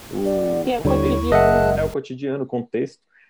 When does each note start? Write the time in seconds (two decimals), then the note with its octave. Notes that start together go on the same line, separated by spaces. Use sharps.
0.25 D5
0.85 D#2 D3 G3 E4 C#5 C#6
1.32 F#1 G#4 A#4 D#5 E5 F#5 A5 F#6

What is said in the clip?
o que é contexto. cotidiano, né? É o cotidiano, o contexto.